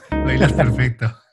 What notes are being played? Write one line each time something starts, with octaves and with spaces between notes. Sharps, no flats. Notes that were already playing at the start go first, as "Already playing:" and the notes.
F#1 C#2 D#4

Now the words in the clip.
lo hilas perfecto,